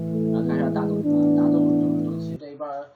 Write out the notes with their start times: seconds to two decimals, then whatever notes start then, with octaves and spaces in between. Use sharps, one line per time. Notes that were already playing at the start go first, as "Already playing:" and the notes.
Already playing: A2 E3
0.13 A3
0.43 G#3 B3
0.74 G#3
1.04 A2 E3 B3 D4